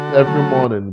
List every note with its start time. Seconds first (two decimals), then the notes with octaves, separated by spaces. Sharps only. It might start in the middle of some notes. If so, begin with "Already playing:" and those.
Already playing: D3 F#4 A4
0.26 C#3 F#3 A3